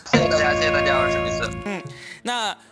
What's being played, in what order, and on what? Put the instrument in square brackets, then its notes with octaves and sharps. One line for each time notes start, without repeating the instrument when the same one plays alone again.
[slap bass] A1 E2 G2 [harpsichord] A#3 [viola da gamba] F4 C#5 [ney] D#5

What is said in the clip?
谢谢大家，谢谢大家，我是史密斯。嗯那